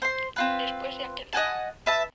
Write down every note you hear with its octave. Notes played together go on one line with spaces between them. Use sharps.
C5 C6
C4 F4 B4
D#5 F#5 G#5 A5
B4 E5 A5